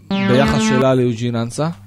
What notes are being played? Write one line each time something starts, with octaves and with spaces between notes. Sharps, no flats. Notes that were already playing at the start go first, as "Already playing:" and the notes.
G3
A3
A3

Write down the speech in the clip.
ביחס שלה ליוג'ין אנסה?